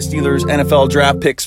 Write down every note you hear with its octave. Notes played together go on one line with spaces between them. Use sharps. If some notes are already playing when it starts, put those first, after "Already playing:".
Already playing: F2 D3 F3
F4
A4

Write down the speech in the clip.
Steelers NFL draft picks